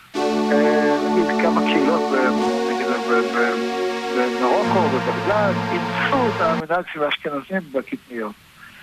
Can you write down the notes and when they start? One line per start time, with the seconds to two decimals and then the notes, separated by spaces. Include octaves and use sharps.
0.14 A3 D4 F#4
2.38 A#3 C#4 F#4
4.62 A2 F3 A#3